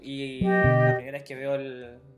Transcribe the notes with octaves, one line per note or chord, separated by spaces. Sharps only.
F#3 G4 D#5
B2 D3